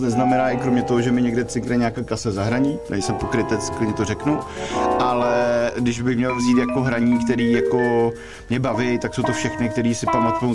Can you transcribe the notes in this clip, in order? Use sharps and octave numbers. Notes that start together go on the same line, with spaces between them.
A3 F#4 G#4 F#5
D#2 C3 C4 C#4 A#4 B4
A#3 D4
D#2 G#2 A3 F#4 G5
C3 E4 F4 G#4
G#2 C3 A3 C4 F4 A4
D3 F#3 A3
A3 B3 C#4 D#4 F4 F#4
C#3 F#4 B4 F#5 A#5
B3
D6
D#5
F#6
A#3
A#4
G4
A6
D#4
D#4
E4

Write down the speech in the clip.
neznamená, i kromě toho, že mi někde cykne nějaká kase zahraní, nejsem pokrytec, klidně to řeknu, ale když bych měl vzít jako hraní, který jako mě baví, tak jsou to všechny, který si pamatuju,